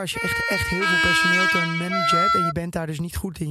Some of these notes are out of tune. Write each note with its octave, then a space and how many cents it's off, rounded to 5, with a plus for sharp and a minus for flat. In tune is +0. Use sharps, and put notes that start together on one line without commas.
A#4 -5
E4 -25
E5 +40